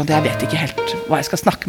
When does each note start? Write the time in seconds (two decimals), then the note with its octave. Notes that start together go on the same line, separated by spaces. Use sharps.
0.11 A2 D#4 C5
0.78 A#4